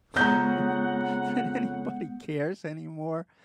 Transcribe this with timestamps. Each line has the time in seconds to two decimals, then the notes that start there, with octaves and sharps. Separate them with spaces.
0.16 F2 C#3 G#3 B3 C#4 F#5 A#5 G6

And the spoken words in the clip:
that anybody cares anymore?